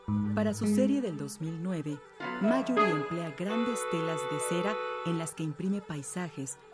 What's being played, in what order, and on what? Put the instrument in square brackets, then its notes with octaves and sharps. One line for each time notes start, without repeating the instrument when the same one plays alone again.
[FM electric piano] G#2
G#3
[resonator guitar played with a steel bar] F#3 B3 F4
F2 E5
[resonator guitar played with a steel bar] D4 [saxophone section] G#4
[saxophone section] F#4 G#4 A4 B4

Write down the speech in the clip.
Para su serie del 2009, Mayuri emplea grandes telas de cera en las que imprime paisajes